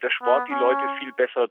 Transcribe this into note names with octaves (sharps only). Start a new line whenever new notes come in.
B3
C#4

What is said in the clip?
der Sport die Leute viel besser